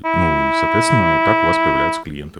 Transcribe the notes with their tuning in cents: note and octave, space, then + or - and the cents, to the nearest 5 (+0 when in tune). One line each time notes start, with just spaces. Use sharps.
E4 -15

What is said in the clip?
ну, и, соответственно, так у вас появляются клиенты,